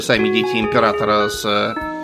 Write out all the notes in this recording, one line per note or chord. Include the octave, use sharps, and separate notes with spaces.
F#4
G#5
G#4
G#4
F#6
E6
D#4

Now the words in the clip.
сами дети императора с э,